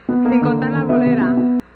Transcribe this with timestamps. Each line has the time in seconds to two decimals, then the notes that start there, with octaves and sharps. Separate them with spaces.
0.09 B3
0.25 A#3
0.41 D3
0.58 A#3
0.73 D3
0.89 B3 E5
1.06 C3
1.21 B3
1.37 B3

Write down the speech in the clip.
sin contar la bolera.